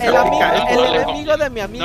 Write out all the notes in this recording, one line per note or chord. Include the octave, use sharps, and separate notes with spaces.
D#5 F5 F#5 G#5 A5 B5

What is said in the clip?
se el amigo, eso. el No enemigo de mi amigo.